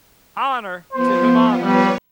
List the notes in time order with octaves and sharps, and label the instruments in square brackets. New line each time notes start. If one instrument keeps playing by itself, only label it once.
[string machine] F3 B3 [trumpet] C5
[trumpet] G3 [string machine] B4 C#5